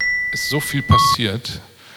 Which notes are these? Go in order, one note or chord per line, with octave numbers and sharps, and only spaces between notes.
B6
C#6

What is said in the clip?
ist so viel passiert,